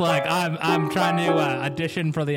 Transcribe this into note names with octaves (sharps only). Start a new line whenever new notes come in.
C#5 E5 F5 G#5 C#6 D6
D#4 F#4 G4 G#5 A#5 C#6
D5 D#5 F5 G5 C#6 E6
D#4 F4 G4 C#5 G#5 E6